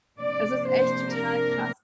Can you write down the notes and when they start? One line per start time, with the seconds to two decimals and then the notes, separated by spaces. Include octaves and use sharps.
0.20 C3 F3 A#3 D4 D5
0.67 C5
1.14 A#4